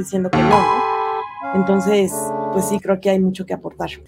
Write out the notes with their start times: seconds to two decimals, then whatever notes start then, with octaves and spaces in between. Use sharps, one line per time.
0.33 D#2 G4 A4
0.51 G#5 B5 C6
1.43 C#4 F5
2.09 C#3 A3 D4